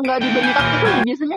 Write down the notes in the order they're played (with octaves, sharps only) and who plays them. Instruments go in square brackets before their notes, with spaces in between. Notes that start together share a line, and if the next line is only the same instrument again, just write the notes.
[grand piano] D7
[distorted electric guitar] D#2 G5
[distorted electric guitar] B4 G#5 [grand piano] G6
[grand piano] D#1 F6 G7
[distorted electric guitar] G#3 F4 [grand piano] F#4 G5 G#6